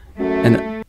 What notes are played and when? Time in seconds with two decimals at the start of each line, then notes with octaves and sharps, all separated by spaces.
0.19 F#2 A3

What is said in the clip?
an